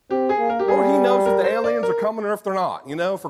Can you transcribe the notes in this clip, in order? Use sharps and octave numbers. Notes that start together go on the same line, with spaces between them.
C4 G4
G#4
A#3
A#4
G4
G3 G#4
A#4
C5
D5
A#4